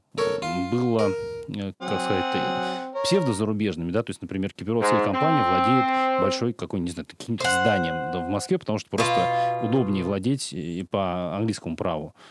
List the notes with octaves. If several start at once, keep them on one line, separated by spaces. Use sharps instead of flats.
A4 A#4 C#5
F4
A#4
F#3 C4 G#4 F#5
F#3
A#4 C#5
G#2
C4
C5 F#5
B2 F4